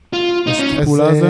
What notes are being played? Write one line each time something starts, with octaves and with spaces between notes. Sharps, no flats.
F4
D#4
C#4